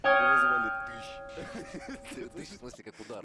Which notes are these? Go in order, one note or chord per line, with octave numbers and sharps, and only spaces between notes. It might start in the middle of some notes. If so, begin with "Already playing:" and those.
C#5 G5 D#6 F6 G#6